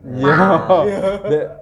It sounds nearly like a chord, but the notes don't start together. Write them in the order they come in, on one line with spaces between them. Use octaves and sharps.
F#3 A#3 B3